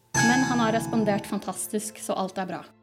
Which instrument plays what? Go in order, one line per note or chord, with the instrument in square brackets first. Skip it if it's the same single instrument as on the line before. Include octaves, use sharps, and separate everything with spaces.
[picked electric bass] D2 C3 E3 [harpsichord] F#5 G#5 A5